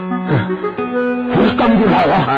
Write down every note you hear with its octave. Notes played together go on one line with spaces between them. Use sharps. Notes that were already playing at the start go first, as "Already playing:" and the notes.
Already playing: F#3
B3
D#4
F#4
G#4
B3 G#4
B4
C#5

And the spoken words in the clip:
Eh, Fue estrangulada.